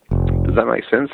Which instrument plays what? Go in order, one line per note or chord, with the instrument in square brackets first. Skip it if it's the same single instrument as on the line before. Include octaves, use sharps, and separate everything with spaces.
[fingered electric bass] F1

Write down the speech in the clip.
Does that make sense?